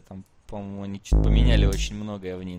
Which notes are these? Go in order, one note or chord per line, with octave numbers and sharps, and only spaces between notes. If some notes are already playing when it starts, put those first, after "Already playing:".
G#1